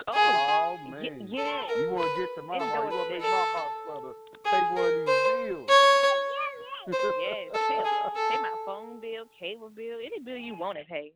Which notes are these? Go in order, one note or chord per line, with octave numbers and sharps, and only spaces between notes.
G#4
A4
A#4
B4
A4
B4
A4
G#4
A#4
C5
C#5
C5
A4
G#4
A4